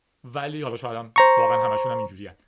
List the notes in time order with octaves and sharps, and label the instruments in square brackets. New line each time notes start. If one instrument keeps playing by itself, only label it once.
[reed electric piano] C5 A#5 C#6